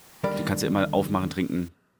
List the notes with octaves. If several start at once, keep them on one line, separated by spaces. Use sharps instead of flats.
D#2 D3 G3 A#4 D5 B5